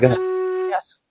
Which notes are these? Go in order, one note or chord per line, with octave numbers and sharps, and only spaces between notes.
F#4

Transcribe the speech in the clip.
go ahead. Yes, yes,